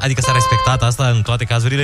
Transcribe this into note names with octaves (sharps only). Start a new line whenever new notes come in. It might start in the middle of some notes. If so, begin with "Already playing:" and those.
C5